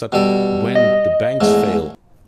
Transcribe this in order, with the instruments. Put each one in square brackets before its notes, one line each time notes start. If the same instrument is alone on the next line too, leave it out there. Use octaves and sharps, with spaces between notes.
[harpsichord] B2 G3 A4
[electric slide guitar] D#5
[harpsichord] E2 G#2 A3